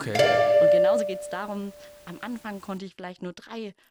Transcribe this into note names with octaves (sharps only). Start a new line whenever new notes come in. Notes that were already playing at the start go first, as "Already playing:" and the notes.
D5 F5